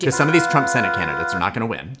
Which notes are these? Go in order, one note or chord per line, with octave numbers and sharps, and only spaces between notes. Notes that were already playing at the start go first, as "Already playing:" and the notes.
F4 B4 F5 F#5